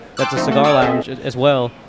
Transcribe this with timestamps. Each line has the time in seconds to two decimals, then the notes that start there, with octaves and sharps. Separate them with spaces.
0.17 G5 A5 C6 D6 E6 F#6
0.36 D3 F3 A3 C4 D#4
0.51 A3 F#4 A4
0.64 C#5 D5 G5 A5 D#6 E6
0.82 C4 G#4 A4 D#5 E5